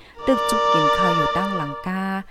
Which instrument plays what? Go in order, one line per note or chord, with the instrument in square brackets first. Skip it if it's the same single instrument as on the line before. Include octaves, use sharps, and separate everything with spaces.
[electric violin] A#4 D5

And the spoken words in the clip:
ตึกจุกกินข้าวอยู่ตั้งหลังกา